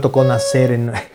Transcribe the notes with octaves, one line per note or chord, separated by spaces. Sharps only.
C#5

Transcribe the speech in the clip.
tocó nacer en...